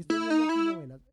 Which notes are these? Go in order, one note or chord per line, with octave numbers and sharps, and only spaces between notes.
E4
D#4
E4